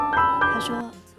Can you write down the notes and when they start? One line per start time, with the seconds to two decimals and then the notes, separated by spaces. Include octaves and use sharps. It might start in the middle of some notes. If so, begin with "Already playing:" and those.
Already playing: A5 D6 E6
0.13 G6
0.17 B5 E6
0.41 D6 G6